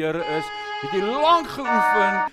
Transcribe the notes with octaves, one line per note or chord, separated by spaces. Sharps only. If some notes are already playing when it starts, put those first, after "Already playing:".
G#4
D#4 D5 F#5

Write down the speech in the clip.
Here is, het jy lank geoefen,